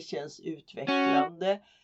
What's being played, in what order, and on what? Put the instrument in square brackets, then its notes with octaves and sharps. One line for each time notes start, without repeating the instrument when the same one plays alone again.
[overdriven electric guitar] C#4 [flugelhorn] F#4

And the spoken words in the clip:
känns utvecklande,